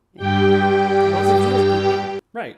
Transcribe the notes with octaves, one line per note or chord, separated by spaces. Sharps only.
G2 G4 G5